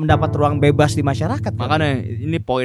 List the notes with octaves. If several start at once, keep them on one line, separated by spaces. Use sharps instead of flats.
F#2 A2 D3 E3